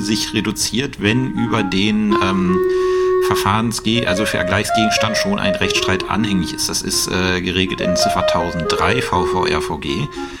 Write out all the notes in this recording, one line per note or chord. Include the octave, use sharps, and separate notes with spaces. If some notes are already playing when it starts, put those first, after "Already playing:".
Already playing: D#4
D#4
C#4
D#4
C#4
F4
F#4
C#5
D#5
C#5
D#5
F5
C#5
D#5
D#5
G#4
F4
F#4
F4
D#4
F4
F4
C#5
D#5
D#5
F5
D#5
C5
G#4
A#4
F#4
F4
C#4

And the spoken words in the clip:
sich reduziert, wenn über den ähm, Verfahrensge also Vergleichsgegenstand schon ein Rechtsstreit anhängig ist. Das ist äh, geregelt in Ziffer 1003 VVRVG.